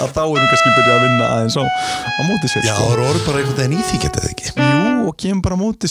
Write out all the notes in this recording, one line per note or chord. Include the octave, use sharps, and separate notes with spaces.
E5
F#5
G#5
G#5
A4
G#4
F#4
D4